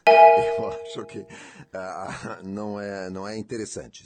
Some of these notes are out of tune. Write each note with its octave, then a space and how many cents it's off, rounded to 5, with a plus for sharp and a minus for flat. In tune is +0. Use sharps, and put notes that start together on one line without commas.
A#4 +0 E5 +0 G#5 +5